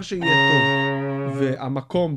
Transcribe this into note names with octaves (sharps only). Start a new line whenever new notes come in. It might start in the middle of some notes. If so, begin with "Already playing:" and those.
C#3 A#5